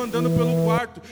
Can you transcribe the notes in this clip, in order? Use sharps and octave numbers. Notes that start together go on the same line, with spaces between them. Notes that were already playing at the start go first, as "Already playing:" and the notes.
E3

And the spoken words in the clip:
andando pelo quarto,